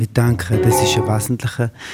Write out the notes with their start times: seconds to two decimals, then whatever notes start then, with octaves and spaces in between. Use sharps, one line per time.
0.28 F2
0.53 G2 D3 F#3 F#4
0.71 C3 G#5 A5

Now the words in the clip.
Ich denke, das ist ein wesentlicher